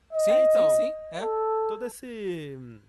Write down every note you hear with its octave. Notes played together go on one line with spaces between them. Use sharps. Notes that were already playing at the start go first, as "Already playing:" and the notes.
D#5
A4